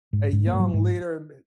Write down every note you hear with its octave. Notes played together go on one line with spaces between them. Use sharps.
G#2
G#2
A#3
G#2
F#3
G#2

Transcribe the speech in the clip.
a young leader